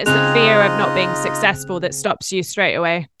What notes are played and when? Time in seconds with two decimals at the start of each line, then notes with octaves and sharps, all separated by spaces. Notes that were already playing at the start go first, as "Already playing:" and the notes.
0.06 C#3 C4 D#4 F4 G#4 D#5 F#6 F7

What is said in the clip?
It's the fear of not being successful that stops you straight away.